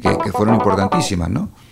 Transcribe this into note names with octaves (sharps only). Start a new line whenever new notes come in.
B1 A2 E3 B3
E4
B3
B1 A2 E3 B3
B3
A3
B3
F#3 D4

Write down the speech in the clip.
que, que fueron importantísimas, ¿no?